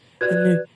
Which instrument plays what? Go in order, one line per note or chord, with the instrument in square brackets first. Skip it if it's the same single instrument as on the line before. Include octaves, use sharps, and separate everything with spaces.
[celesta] F#4 B4 D5 F#6 G#6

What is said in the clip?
Elle ne